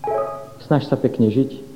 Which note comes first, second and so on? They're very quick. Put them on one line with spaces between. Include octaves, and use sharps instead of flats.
G#5 A4 E5 C#5 D#6